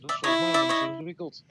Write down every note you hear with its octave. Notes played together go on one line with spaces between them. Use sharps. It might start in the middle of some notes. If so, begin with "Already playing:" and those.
D5 E5
E4 C#5 D#5
D5 E5
C#5 D#5